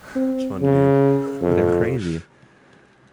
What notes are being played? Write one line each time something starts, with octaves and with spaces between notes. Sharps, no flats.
C4
C#3
F2